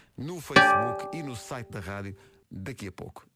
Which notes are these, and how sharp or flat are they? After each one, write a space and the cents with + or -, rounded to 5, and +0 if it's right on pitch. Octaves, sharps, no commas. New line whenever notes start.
G4 +0 D5 -5 G#5 +25